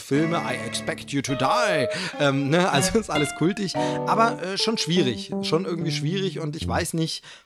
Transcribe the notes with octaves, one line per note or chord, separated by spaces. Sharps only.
D2 A2 C#5 E5
A3 D#5
C4
F3 F#3 C#5
D#4 F5
D3 F#3 B3 D4 D#5 F#5 A#5
A4
G3
G3
D3
F2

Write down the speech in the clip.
Filme. I expect you to die. Ähm, ne? Also ist alles kultig, aber äh, schon schwierig. Schon irgendwie schwierig und ich weiß nicht,